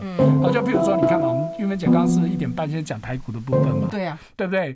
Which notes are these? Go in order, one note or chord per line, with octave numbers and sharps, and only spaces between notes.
D3 A3 C4 C5
B4
E4
E4
F3 B3
D3 F3 A3 C4 C5